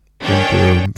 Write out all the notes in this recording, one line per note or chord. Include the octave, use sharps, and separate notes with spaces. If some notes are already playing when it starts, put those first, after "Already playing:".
D#3 C#4 D4 C#5 G5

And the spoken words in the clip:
und äh,